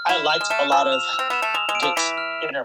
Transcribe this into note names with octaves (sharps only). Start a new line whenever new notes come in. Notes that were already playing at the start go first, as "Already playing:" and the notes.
Already playing: F6
E4 E7
F6
G#3
A3 E7
F3 E6
F7
E6
C4
B3 E7
A3
G#3 F7
G#3
D7
F3
E3 B6
F6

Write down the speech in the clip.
I liked a lot of Dick's inner